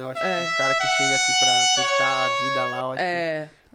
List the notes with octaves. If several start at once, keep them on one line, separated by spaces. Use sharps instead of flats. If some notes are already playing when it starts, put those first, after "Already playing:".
E5
F#5
C#5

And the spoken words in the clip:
Eu acho É. que o cara que chega assim pra tentar a vida lá, eu acho é, que